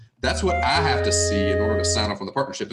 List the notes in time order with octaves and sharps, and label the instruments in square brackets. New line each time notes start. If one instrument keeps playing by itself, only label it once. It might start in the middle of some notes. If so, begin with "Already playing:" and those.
[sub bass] D#2
[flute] F5
[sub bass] F2 [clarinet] G#4
[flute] D#5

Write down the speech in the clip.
That's what I have to see in order to sign off on the partnership.